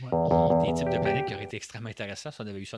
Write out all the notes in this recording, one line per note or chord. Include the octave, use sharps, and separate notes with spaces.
E2
E2
E2
E2
G4
G4